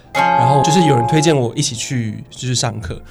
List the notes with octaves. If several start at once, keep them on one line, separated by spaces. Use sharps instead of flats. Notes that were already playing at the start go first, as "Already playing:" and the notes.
F3 B3 C#4 G#4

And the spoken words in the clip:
然后就是有人推荐我一起去，就是上课，